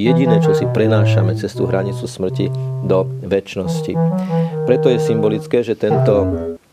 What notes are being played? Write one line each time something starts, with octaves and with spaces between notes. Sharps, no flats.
E3
E3
D#3
B2
A2
B2
C3
E3
D#3
E3
F#3
E3
D#3
D#3
C3
F#2
E2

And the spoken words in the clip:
jediné, čo si prenášame cez tú hranicu smrti do väčšnosti. Preto je symbolické, že tento